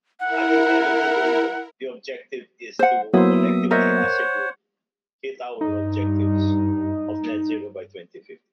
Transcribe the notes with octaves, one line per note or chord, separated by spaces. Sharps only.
E4 A#4 F#5
C5 F#5
F#3 A#3 B3 E4 C5 E5 D#6
A#4 C5 C#5 D#5 E5 F#5
G2 D#4